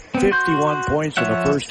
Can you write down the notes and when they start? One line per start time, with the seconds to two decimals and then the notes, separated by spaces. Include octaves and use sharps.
0.15 B3 C4
0.31 F#4 C6 G6
1.17 F3 C#5 E5 F#5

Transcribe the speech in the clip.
51 points in the first